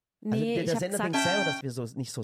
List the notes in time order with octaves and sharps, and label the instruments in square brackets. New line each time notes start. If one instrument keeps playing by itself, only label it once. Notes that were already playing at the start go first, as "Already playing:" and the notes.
[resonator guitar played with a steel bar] C#4 E5 A5 [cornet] G5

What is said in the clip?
Also Nee, der, ich der hab Sender gesagt, denkt selber, dass wir so nicht so